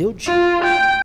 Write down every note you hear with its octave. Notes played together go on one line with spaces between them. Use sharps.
F4
G5